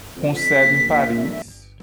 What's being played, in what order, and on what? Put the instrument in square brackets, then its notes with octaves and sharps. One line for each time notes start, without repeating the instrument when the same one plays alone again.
[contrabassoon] F2
[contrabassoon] F2 [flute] B6
[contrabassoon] A#1
A#2
[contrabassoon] F1 [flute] E5